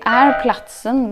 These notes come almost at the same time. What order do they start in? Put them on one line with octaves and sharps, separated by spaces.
F#6 E5 G5 D#5